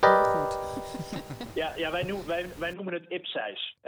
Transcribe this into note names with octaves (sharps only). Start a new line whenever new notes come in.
G4 A#4 B4 D5 D#5